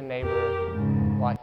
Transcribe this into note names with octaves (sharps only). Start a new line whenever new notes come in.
F2 G4 A#4
G#2 C#3